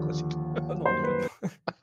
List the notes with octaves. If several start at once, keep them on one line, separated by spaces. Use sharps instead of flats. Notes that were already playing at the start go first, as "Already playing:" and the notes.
Already playing: D#2 D3 F3
F#2 D#3 G3 A#3 C5
B4